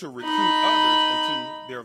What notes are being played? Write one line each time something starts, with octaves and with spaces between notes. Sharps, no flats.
D#4 B5